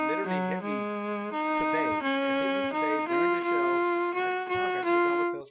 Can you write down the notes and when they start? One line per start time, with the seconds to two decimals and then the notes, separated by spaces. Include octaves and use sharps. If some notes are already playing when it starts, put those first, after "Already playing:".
Already playing: D#4
0.27 F#3
0.62 G#3
1.32 D#4
2.02 C#4
2.73 D#4
3.08 F4
3.44 F4
4.14 F#4
4.49 F#4
4.85 F4